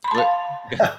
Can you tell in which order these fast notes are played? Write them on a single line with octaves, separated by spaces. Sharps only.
B5 C6 A5 A6 F5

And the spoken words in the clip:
We-